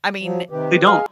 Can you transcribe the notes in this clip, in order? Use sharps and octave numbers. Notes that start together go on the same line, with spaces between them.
F3 F#3
C3 D#3 G4 B4
G#4 D#5 F5 G#5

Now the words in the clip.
I mean, they don't.